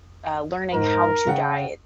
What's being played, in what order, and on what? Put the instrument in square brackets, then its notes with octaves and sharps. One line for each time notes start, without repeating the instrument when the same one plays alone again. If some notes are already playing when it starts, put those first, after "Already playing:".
[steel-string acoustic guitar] G#2 [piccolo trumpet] A#4
[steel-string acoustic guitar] C#3 F#5 G5